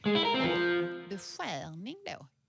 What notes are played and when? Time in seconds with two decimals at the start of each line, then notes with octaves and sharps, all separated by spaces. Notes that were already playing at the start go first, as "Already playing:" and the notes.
0.06 G#3
0.15 E4
0.25 A#4
0.34 C4
0.44 F3